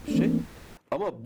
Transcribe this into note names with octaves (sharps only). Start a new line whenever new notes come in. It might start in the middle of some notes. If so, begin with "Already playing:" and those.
E3 A3 A#3 C4 D4